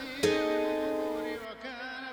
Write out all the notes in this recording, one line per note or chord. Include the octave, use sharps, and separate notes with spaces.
D#4 G#4 A4 D#5